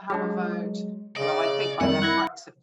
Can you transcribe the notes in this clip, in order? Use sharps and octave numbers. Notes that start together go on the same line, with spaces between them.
F#3 G#3 D4 G4
C#3 D5 D#5
F2 D#3 G3 F#5
E4 F#6 G#6 A#6